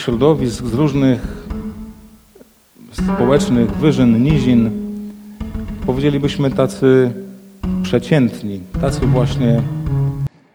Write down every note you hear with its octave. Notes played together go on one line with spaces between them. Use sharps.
G#3
A3
G#3
G#3
G3
G#3
G#3
A3
F#3
G3
G#3
G3
F#3
G3
F#3
G3
G#3
A3
A3
G#3
G3
G#3
G3
G3
F#3
E3
D3
C#3
C#3
D3
D#3
C#3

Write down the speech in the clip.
środowisk, z różnych społecznych wyżyn, nizin, powiedzielibyśmy tacy przeciętni, tacy właśnie